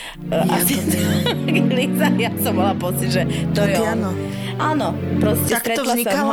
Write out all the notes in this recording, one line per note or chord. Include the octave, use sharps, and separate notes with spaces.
D3 F3 A#3
F#2 D#3 G#3
D3 F#3 A#3 C#4
B2 F#3 A#3 D4
G2 E3 G#3 B3 E4
E2 C#3 F#3 A#3
E2 C#3 E3 G#3
G2 D3 G3
B2 G3 B3
F#2 C#3 F3 A3 D4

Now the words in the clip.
Ja to milujem. Liza, ja som mala pocit, že to A je on. áno. Áno, proste Tak to vzniká som ho.